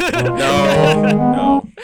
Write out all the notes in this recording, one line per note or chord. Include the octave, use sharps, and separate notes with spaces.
B2
F4
G3
D#3
G#3
B3
C#4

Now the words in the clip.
No. no.